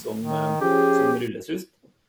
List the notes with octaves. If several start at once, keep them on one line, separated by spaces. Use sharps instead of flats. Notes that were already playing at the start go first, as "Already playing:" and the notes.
D#3
F3 C#4 G4 G#4